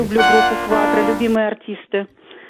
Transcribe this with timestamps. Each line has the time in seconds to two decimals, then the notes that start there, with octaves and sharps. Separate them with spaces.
0.16 A#3 D4 F4 F#5
0.66 G3 A#3 D4 F4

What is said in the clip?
люблю группу «Кватро», любимые артисты.